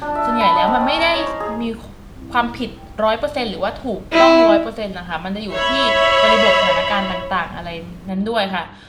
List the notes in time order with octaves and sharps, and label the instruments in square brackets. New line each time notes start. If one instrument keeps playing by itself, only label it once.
[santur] D4
E5
A5
B5
D#5
C4
C#4
A#5
C#5
C5
G#4
[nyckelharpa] E4
[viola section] C#5 E5 B5